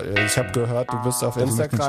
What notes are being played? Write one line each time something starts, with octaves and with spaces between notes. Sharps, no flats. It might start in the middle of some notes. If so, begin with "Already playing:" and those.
D#4 F#4 B4 C5 E5 F5
B2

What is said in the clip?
Ich habe gehört, du bist auf Dafür man Instagram.